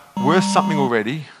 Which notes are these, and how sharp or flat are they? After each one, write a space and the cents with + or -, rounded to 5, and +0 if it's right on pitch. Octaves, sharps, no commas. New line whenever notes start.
G3 +10 A#5 +0